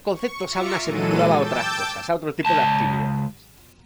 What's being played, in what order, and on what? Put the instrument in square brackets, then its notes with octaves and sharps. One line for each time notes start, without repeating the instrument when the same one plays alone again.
[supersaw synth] C#6
F4 E5 A#5 C#6 D6 C#7
A#2 E3 F#3 G#3 A4 D#7
G5 A5 D6 E6 G6 A6
[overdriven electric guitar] C#2 A5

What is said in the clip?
concepto sauna se vinculaba a otras cosas, a otro tipo de actividades.